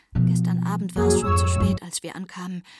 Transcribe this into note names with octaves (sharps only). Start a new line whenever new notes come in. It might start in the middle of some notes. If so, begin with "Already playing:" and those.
B2 F3
F2 F#3 A#3 G#4
F2 G#2 C#5 E6
G2 F#3